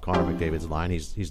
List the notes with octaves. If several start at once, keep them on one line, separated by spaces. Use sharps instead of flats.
F3 G3 C4 C#4 E4 G4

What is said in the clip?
Connor McDavid's line, he's he's